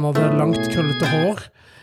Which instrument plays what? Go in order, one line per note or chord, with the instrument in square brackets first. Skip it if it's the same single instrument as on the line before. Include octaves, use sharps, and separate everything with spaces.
[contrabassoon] A2 [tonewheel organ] F3 B3 [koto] A3
[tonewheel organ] B2 G#4 G#6
[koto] F4 C5 G5